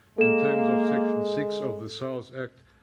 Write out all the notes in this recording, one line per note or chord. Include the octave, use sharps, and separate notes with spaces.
G#3 A#3 A4 E7